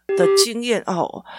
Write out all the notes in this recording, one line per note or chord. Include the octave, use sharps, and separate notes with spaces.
G4
G4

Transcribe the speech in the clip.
的经验哦。